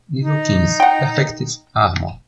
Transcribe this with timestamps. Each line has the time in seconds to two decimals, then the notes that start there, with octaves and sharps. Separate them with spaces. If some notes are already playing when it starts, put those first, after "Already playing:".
0.20 D#4
0.80 F#5 G5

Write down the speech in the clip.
Nível 15. Perfect Armor.